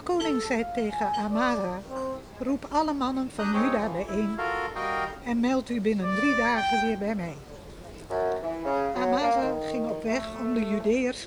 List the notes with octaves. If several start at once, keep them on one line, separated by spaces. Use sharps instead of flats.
A4
F5
G#5
D5
C4
D4 A#5 D#6 F#6 G6
G#3 C4 D#4 C#5
E3 F3
E4
F4 F#4 A4 A#4 F5
G3 F#4 A#4 D#5 F5 G5
D5
G5
F#2
E3
C#3
F#3
A#3
D#3
A3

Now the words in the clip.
koning zei tegen Amara: Roep alle mannen van Juda bijeen en meld u binnen drie dagen weer bij mij. Amasa ging op weg om de Judeërs